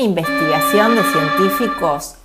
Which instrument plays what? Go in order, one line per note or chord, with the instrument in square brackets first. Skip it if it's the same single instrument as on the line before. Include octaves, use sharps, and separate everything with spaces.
[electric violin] C#4 D5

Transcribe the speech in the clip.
investigación de científicos